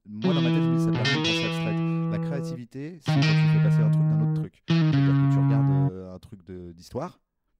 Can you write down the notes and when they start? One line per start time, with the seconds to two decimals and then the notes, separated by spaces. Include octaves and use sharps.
0.25 F#3
0.32 E3
0.95 B2
1.05 C#3
1.14 D#3
1.24 E3
3.09 D#3
3.16 C#3
3.23 D#3
4.70 E3
4.81 D#3
4.93 C#3